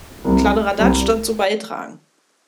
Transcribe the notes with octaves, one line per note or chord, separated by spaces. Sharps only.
C2 C3 G3
C2 C3 G3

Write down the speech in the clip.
Kladderadatsch dazu beitragen?